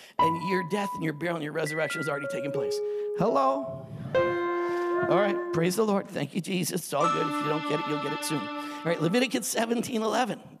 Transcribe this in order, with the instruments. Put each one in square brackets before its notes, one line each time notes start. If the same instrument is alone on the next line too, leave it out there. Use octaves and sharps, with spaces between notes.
[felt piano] B5
[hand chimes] B6
F6
C#5
G#4
E5
[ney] F4 [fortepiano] C5
[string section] D4 [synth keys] D6 E6